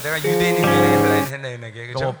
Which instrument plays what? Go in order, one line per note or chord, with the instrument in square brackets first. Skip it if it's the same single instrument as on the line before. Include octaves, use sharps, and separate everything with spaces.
[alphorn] F3 [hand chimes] G#4
[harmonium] G#2 [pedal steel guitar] G3 C#4 [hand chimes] D6